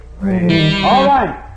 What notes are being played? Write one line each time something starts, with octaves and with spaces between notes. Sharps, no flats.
G3
F#3
F3
E3 G3
D#3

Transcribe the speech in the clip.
All right,